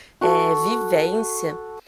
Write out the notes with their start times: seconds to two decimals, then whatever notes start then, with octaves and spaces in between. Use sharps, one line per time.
0.21 F#4 A4